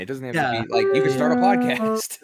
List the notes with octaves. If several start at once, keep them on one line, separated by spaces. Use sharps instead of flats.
G4
B3
A3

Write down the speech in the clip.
It doesn't have Yeah. to be like you Yeah, can start a podcast.